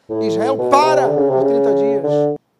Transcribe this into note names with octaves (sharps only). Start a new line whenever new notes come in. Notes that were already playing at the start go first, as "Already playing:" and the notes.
A2
B2
C3
D3
C#3
C3
C#3
D3